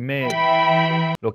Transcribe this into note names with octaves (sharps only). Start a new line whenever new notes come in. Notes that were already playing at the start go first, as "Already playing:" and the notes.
E3 E5 G5 B5